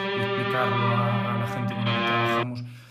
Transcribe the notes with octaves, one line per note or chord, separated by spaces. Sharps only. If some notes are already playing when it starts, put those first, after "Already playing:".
Already playing: G3
A#2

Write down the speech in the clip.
y explicarlo a, a la gente con la que trabajamos,